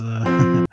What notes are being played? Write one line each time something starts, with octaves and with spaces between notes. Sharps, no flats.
F3 C4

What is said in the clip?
Uh,